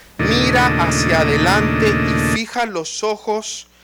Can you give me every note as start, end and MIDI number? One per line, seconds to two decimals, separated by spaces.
0.19 2.36 39
0.19 2.36 46
0.19 2.36 49
0.19 2.36 57
0.19 2.36 62
0.19 2.36 75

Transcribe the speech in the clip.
mira hacia adelante y fija los ojos